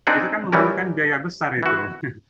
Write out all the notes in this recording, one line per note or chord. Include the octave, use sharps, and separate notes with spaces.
C4 D4 D#4 G#4 F#5
E3 F#3 G3 C#4 A#4
E3 F#4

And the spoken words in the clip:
itu kan memerlukan biaya besar itu.